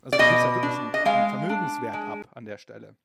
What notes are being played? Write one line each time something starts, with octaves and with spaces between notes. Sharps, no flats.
D5
B2 D#5
D4
D#5
G#3 F5
D4
G#3